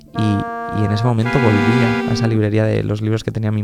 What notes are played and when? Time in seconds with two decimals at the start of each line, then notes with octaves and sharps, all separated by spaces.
0.15 A#3
1.25 A#3 B3 G4 B4 F5 G#5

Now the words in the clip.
Y, y, en ese momento volvía a esa librería de los libros que tenía mi